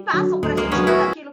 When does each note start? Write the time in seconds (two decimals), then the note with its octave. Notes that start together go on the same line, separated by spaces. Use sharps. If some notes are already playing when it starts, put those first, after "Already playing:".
Already playing: G3
0.13 D3 F#3
0.42 D2 G#3
0.57 G#3 A#3
0.72 D3 F#3 B3 C#4
0.87 E4 F#4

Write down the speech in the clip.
passam para a gente tudo aquilo